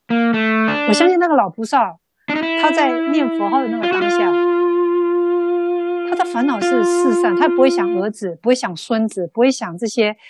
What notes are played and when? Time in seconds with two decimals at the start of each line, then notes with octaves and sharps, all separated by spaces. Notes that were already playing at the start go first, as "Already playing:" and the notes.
0.10 A#3
0.34 A3
0.68 D4
2.29 D4
2.36 D#4
2.43 E4
3.83 F4
3.93 F#4
4.01 F4
6.62 F4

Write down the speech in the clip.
我相信那个老菩萨，他在念佛号的那个当下，他的烦恼是四散，他不会想儿子，不会想孙子，不会想这些。